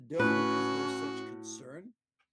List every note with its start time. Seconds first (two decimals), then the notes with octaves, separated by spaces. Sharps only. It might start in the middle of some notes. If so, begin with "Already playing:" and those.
0.19 A2 C#4 F#4 B4